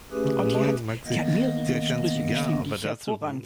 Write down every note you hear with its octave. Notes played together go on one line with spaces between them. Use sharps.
A3 C#4 G4 G#4 B4
D#3 A#3 B3 D#5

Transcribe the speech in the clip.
Oh, die hat- die hat mehrere die hat Sprüche ja, geschrieben, die ich dazu, hervorragend